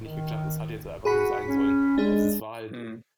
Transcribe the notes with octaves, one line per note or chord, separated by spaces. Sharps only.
D#3
F#4 G#4 F#5 B5 B6
C#4
G#3 D4 G#4